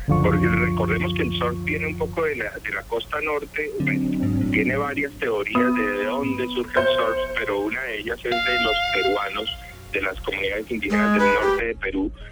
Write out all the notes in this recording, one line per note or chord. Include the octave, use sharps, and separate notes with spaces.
C#2 F#2 D3 F3 F4 C#6
D3 F#3 C4 D4
G#2
A2
B3 D#6
C5 G6 C#7
F5
G#3
B4
G4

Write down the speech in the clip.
Porque recordemos que el surf viene un poco de la, de la costa norte. tiene varias teorías de dónde surge el surf, pero una de ellas es de los peruanos, de las comunidades indígenas del norte de Perú,